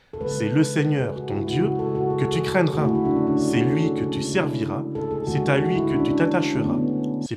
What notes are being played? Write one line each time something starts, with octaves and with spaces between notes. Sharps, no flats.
A4
C#3 G#3 B4
A4
G#4
F#4
E4
C#3 G#3 F#4
F#4
A4
F#4
G#4
A4
G#4
D3 A3 F#4
E4
F#4
D4
C#4
D4
E4
F#4
A4
A4
G#4
C#3 G#3 C#4
D4
E4
A4
G#4
D3 G#3 F#4
F#4
E4
D4
C#4
D4
D3 A3 C#4
B3
B3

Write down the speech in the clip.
C'est le Seigneur, ton Dieu, que tu craindras, c'est lui que tu serviras, c'est à lui que tu t'attacheras, c'est